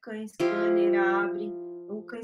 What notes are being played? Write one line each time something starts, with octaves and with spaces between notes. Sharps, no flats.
F3 E4 F4 G4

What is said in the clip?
Can Scanner, abre, o Can